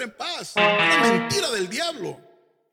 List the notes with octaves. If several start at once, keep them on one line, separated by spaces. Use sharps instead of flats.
F3 G#3
E3
A#3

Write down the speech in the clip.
en paz. Es una mentira del diablo.